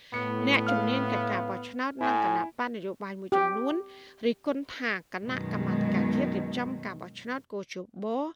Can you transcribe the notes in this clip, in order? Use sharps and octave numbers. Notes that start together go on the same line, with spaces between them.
A2 B3 C#7
F5 F6
A2 E4 G#5
G4
F#2 B2 D#3 G#3